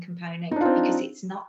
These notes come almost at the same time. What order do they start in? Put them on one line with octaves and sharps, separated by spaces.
D#4 D4 F4 C4